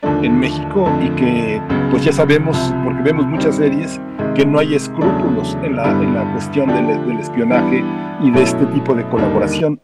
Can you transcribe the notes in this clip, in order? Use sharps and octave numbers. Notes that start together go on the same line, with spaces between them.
D#2 D3 F3 A3 D4
F2 D3 F3 A3
C#2 C#3 F#3 B3
C2 C3 F3
D#3 G3 C4
C3 D#3 G#3
E2 C#3 F#3 A3 D4
G2 D3 G3 B3 E4
D3 F3 A3 D4 G4
E3 G3 B3 D4
B2 F#3 A3 C#4 E4
D#2 D3 G3 A#3 D#4